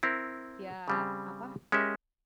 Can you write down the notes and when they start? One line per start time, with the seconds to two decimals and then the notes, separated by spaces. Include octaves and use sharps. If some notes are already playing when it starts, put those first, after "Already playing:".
0.03 C4 E4 A#4
0.88 C#3 G3 C4
1.72 G#3 C#4 G4 A#4 E5